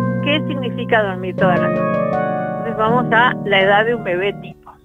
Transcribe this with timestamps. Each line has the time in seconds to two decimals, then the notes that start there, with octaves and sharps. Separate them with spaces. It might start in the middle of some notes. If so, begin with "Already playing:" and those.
Already playing: B2 F#3 A#3 C5
1.38 D3 F3 A3 C#5
1.56 D#5
1.76 C#5
1.94 D5
2.13 F#5
2.87 D#3 G3 A#3
3.61 F5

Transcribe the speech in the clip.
¿Qué significa dormir toda la noche? Entonces vamos a la edad de un bebé tipo.